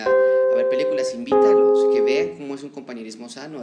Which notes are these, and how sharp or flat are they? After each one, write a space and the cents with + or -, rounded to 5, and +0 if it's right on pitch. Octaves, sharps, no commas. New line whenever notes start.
G4 +0 C5 -15
C4 +25 G#4 +0 C5 +0